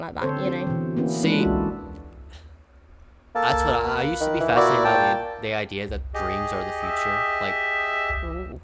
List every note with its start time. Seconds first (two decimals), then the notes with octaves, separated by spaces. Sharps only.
0.21 D3 C4 A4 C5 C#5
0.45 C4 G4
0.67 B2 E3
0.97 A#3 B3 C#4 E4
1.23 E3 G#3 C#4 D4 F4 B4
1.39 D4 E4 F#4 A4
3.35 A#3 A4 A5
3.87 B4
4.21 D#3
4.40 E3
4.56 A#2 E4 F#4 D5
4.84 G5 A5
6.14 G4 G#4 D#5
6.82 E5